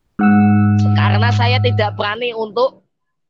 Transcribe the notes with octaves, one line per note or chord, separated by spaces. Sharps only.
G#2 F#5 E6